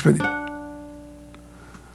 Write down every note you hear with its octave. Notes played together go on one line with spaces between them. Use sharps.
D4 F#5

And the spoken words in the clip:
بدیم